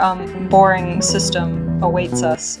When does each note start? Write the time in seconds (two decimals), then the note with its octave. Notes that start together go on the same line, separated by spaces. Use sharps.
0.20 E2 G4
0.35 F#3
0.50 E2
0.65 B2
0.80 E2
0.94 F#3
1.00 C#5
1.09 E2 B4
1.24 G3
1.38 E2
1.54 C#3
1.68 E2
1.84 G3
1.98 B2
2.13 B2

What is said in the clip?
um, boring system awaits us,